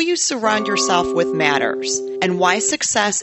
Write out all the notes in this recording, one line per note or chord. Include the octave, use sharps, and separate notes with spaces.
C3 G4 C#5 C#6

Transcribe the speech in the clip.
you surround yourself with matters and why success